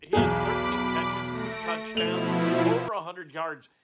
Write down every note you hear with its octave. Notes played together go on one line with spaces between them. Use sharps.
B1 E2 G#4 B5 D6
A3 A#6 D7
B2 F3 A3 E4 F7